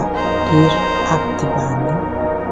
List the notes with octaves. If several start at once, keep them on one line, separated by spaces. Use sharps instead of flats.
C5 A#5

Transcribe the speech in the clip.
a ir activando.